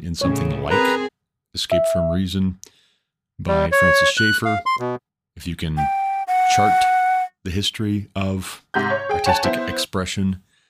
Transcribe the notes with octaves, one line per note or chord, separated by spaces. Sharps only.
A2 C#3 C#4 C#5
C4 G#4 A#4 B4 A#5
E5
G3
C#5
F#6
F5
C6
B2
G5
F#5
G#2 C3 G6
C#5
G#4 G5
C#5 F#5 G#5 A5
B3 E4 C5